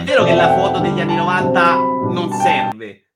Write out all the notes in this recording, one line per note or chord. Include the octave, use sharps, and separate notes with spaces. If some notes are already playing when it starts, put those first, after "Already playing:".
C5
E2 B2 A3 C4 D5
E5
F#5
G5
D3 G3 D4
A5
C3 F#3 C4
B5
B2 G3 D4
A5
G5
A5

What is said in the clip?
è vero che la foto degli anni 90 non serve.